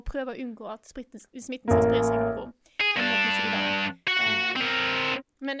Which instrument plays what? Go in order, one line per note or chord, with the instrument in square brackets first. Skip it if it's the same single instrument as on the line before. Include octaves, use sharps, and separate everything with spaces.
[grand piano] A1 A#3
[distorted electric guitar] G#4
G2 D4
F#4 F#5
C4 A#4